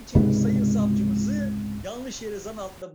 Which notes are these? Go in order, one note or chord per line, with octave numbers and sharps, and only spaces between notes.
C#2 G#2 C3 B3